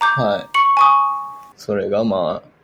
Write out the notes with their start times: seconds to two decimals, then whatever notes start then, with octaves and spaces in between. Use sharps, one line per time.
0.01 A#5 D6 G6
0.54 C#6 C#7 F#7
0.77 G#5 C#6 D#6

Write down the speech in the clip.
はい。それがまあ、